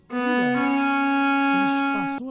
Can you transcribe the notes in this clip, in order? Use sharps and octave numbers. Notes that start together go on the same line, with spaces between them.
B3
C#4